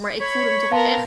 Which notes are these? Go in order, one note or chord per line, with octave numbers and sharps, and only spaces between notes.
C#5 B5 C#6
B3 A#4 F5 A5 C6